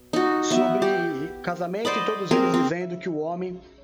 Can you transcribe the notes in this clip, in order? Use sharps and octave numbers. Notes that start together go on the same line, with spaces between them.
D#4 F#4
B3 E5
G4
C5 D5 D#5 B5
C4 G#4 A#4
C4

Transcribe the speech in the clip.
sobre casamento e todos eles dizendo que o homem